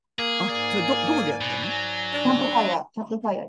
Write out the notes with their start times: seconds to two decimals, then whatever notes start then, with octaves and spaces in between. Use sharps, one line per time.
0.19 A#3 G#4
0.49 G#2 G#4 D5 G#5
1.41 B2
1.64 F#3
2.13 D4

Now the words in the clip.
あ、それど、どこでやったの？キャンプファイヤー、キャンプファイヤー。